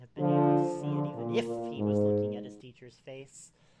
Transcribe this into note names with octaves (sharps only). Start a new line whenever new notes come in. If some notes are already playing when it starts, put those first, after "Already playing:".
D3 F3
D3 F3
A#2
A#2
G#2